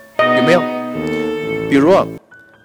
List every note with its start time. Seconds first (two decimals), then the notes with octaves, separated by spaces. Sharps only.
0.19 B2 B3 D#4 D#5
0.94 D#2 A4
1.43 A1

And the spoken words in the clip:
有没有？比如。